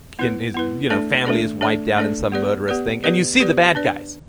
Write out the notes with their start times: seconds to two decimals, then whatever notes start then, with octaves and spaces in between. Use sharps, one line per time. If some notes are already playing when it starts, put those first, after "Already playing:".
0.19 B3 E4 B4
0.54 B3 E4 B4
0.90 A3 D4 A4 D5
1.25 A3 D4 A4 D5
1.61 A3 D4 A4 D5
1.97 A3 D4 A4 D5
2.32 B3 G4 B4 D5
2.68 B3 G4 B4 D5
3.04 B3 G4 B4 D5
3.39 B3 G4 B4 D5
3.75 D4 B4 D5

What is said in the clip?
his you know family is wiped out in some murderous thing, and you see the bad guys.